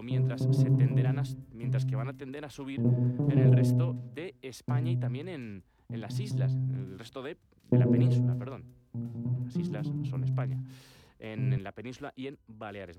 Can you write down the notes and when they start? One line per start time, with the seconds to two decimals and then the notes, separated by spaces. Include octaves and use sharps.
0.11 C3
0.40 C3
0.49 C#3
0.58 C3
0.66 C#3
0.74 C3
0.83 C#3
0.91 C3
0.99 C#3
1.08 C3
1.63 C3
2.78 A#2
2.85 B2
3.19 D3
3.28 C#3
3.37 C3
3.45 B2
4.68 B2
5.90 A#2
6.09 B2
6.31 C3
7.73 B2
7.85 A#2
7.98 B2
8.94 A#2
9.15 A#2
9.26 B2
9.55 F3
9.70 D3
9.86 D3
10.01 C3
10.16 C3
11.38 C3